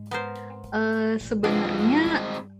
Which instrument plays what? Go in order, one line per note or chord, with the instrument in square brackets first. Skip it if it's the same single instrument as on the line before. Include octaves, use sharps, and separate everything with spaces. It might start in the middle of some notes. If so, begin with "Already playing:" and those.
[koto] B3 A#4 C5
[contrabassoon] F3 [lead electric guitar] G#3 C4 [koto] B3 D4 D5